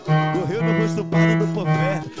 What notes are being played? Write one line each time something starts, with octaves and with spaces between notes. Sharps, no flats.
D#3
E3
E3
D#3